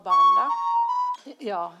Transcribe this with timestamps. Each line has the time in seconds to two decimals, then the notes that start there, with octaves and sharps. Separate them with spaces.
0.10 C#6
0.49 A#5
0.88 B5